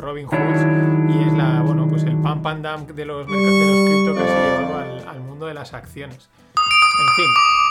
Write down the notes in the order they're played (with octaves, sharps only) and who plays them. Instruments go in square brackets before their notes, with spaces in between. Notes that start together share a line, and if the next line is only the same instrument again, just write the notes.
[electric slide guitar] D#3 F#3 G#3 D4 E4 C#5
[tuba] G3 [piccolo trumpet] C#6
[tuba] F2 [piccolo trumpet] D5
[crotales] D#6
D7
D#6
D#6
D6